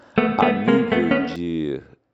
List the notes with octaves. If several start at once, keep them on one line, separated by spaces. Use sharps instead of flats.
A3 B3
A3 B3
G#3 A#3
A3 B3
B3 C#4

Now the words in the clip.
A nível de